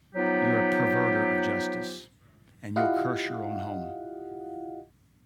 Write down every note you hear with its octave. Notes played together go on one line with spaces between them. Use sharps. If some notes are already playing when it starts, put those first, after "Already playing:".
F3 F#3 B3 D#4 G4
E4 F4 G4 D#5 F5 F#5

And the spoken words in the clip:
you're a perverter of justice and you'll curse your own home.